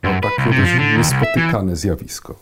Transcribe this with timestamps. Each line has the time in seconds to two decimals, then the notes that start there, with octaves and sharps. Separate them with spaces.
0.04 F#2
0.23 B4
0.38 C2
0.51 C3
0.64 F3
0.79 D3
0.96 D#2
1.11 C2
1.23 E5
1.37 E3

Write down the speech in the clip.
no, takie dość mhm. niespotykane zjawisko.